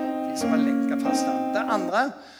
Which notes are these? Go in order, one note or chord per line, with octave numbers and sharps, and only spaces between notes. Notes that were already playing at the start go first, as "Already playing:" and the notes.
Already playing: C4 D#4
A#3 C#4
C4 D#4
C4 D#4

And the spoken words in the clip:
De som var lenka fast til. Det andre